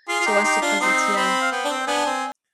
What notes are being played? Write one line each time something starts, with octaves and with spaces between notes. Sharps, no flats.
F4 G#4 C6
F4
D#4 G4
C6
D#4 G4
D4 F4
C4 D#4 C6
C4 B5
F5
B3 G5
D4
C4
B3 D4 G#5
C4